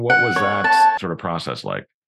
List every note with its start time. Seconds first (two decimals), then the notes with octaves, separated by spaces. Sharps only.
0.10 F#5
0.36 C#5
0.64 A5